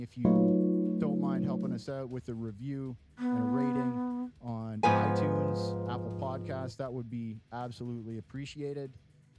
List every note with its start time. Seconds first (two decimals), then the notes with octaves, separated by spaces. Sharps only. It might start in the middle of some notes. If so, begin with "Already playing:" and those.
0.25 F#3 A3 D#4 F4 B4 C#5
3.19 B3
4.83 G#2 F3 B3 B4 G#5